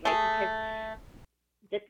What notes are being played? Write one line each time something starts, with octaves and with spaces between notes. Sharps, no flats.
A3 G#4